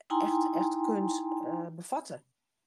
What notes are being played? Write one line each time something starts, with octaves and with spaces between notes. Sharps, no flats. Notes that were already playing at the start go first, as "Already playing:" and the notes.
D#4 E4 G5 G#5 A#5 C6